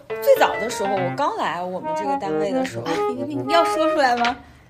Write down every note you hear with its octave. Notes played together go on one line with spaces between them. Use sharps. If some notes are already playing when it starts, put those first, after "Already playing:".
A3
D4
E5
A#4
C4
C3
D#4
C#4
D#3
C4
A#2
E3
G#4
A#2
B2
G#4
D#5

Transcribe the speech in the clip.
最早的时候，我刚来我们这个单位的时候，啊，你你你要说出来吗？